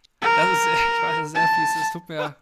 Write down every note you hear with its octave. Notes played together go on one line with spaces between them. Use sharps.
A#4
A5